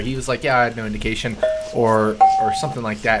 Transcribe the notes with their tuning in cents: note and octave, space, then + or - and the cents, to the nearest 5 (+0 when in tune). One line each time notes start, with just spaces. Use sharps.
D#5 +15
G5 -25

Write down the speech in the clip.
He was like, yeah, I had no indication, or or something like that.